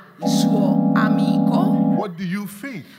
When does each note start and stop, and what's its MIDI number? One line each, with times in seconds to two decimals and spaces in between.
0.23 1.97 52
0.23 1.97 55
0.23 1.97 56
0.23 1.97 58
0.23 1.97 60
0.23 1.97 61